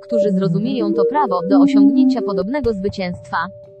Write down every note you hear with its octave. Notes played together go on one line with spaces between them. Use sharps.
D5
F#3
E3
G#3
E4
A#4
G4
B4
C#4
C#4
C4
G4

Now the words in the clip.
którzy zrozumieją to prawo, do osiągnięcia podobnego zwycięstwa.